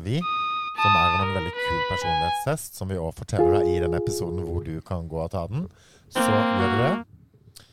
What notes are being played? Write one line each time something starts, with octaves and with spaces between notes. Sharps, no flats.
D#6
A5 D#6
A#4
B4 B5
G#5
F4 G#4
A#3 C4
F#4